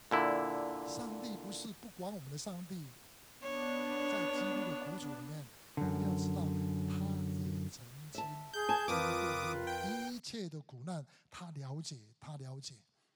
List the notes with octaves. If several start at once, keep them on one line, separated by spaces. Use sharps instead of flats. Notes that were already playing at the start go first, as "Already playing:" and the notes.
A#2 D3 E4
B3 D4 C#5
F#2 D3
E5 A5
G#4 G6
G#5 A5
F2 F4 A#4 B4 D6 D#6
G5